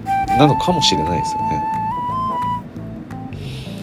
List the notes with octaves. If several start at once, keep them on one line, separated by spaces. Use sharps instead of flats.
G5
G5
A5
B5
C6
B5